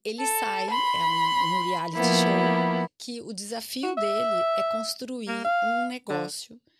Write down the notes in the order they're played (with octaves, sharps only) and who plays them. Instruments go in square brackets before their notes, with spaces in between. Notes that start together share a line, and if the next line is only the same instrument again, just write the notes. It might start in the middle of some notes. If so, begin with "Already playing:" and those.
[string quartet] A4
B5 C6
F3 A#3 B3 E4
[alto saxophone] F#4
E5
A#3
F5
D3